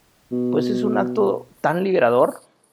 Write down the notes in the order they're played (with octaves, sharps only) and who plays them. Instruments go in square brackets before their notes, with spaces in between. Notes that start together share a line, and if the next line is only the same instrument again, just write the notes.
[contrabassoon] B2